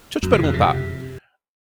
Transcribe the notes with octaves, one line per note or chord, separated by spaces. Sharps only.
F#2
C#3
F2
C3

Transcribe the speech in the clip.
Deixa eu te perguntar,